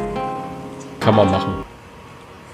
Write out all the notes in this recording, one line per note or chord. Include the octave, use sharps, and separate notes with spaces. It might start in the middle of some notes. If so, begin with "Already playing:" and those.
Already playing: C#3 F3 G#3 D#4
C4
G2 D#3 G3 C4 D#4
C#4
C4
C#4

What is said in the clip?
kann man machen.